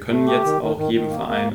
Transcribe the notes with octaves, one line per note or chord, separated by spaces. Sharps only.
A3
G4
D#3
D#3
D#3
D#3
A#3
A#3